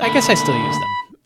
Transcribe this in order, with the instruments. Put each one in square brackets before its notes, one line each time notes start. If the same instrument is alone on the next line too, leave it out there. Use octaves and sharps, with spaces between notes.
[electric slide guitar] D3 A3 A#3 [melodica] B5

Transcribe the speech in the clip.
I guess I still use them.